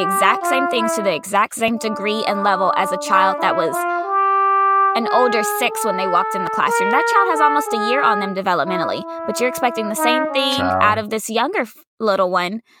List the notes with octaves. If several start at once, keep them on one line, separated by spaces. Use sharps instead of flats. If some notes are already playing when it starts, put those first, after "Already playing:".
Already playing: G4
F4
E4
D4
D4
E4
F4
G4
G#4
A4
A#4
A4
G#4
E4
E4
D#4
C#4